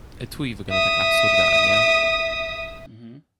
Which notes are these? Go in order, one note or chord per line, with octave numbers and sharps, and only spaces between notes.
E5 D#6